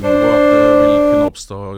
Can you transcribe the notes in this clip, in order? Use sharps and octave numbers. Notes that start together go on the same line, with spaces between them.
D4 C5